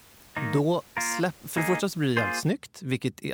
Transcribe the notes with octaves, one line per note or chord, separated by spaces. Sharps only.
D#3 A#3 D#4
A#3 F4 A#4
A#3 D#4 G#4
A#3 F4 G#4 C5